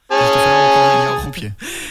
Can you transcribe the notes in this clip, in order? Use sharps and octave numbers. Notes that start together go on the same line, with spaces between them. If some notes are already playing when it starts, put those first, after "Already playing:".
C#4 G#4 A5